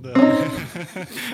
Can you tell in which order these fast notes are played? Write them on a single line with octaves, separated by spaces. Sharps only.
C4 C#4 D#4